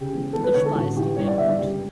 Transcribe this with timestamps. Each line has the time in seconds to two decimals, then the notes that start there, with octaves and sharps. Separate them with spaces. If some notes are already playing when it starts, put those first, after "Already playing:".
Already playing: C#3 G4
0.13 E1
0.33 E1 A4
0.44 B4
0.54 D3 C#5
0.65 A4
0.75 A1 F#4
0.97 E3 G4
1.17 G2 C#5
1.27 D5
1.38 G1 E5
1.48 D5
1.58 C#2 G4